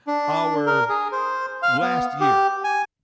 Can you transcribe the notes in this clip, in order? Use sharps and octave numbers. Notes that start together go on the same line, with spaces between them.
D4
A#4
G#4
C5
F5
B3
G4
G#5